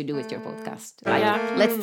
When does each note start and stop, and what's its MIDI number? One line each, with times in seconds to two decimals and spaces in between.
0.13 0.80 57
1.06 1.30 45
1.06 1.26 55
1.33 1.70 57
1.33 1.72 58